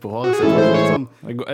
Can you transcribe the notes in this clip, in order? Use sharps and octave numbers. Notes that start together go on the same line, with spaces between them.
F#4
G#4
A2 E3 G#3 C#4 E4 A4
C5
C#5